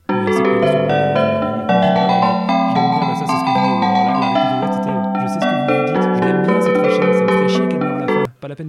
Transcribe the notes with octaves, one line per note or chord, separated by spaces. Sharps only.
G3 D4 F#4
F#4 A4
C4
G4 B4
D3 C5 E5
D3 D5 F#5
A3 C5 E5
D4
F#3 D5 F#5
E5 G5
F#3 F#5 A5
G5 B5
A3 A5 C6
C4 G5 B5
E3 F#5 A5
A5
E3 G5 B5
C4 A5 C6
G5 B5
G3 A5
G5 B5
G3 F#5 A5
F#5 A5
C4
C6
G5 B5
D4 E5 G5
G3
G3
D4
B3 D5 F#5
D4 A4 C5
F#3 D4 F#4
F#3 E4 G4
A3 G4 B4
G4 B4
D4
A4 C5
F#3 G4 B4
F#3 G4 B4
B3
D4
G3 F#4 A4